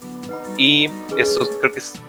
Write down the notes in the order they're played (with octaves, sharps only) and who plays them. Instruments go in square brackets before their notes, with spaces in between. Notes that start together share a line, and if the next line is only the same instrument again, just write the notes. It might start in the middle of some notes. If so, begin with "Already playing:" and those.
Already playing: [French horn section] B3
[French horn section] D#4 [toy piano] B4 F#5 B5
[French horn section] C#4 [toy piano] G#4 B4 G#5 C#6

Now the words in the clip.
Y eso creo que es,